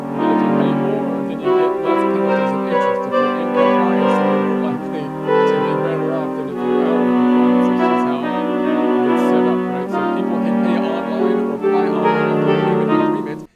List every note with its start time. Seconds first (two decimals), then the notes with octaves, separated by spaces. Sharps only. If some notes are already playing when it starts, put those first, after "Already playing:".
Already playing: D3 G3 A#3 C#4
0.15 D#4 F4
1.43 G3 C4 E4 F#4
1.85 E4 F#4
2.27 A#4 C5
2.70 B4 C#5
3.12 G3 B3 D4 C5 D5
3.55 B4 C#5
3.98 A#4 C5
4.82 D#3 G3 C4
5.25 A4 B4
6.52 F#3 B3 D4 F#4 G#4
7.79 E4 F#4
8.21 F#3 B3 D4 D#4
8.64 D#4
9.06 D4 E4
9.91 G3 A#3 C#4 D#4 F4
11.19 F#4 G#4
11.61 D#3 F#3 A3 D4 G4 A4
12.04 G#4 A#4
12.46 G4 A4
12.88 D#4 F4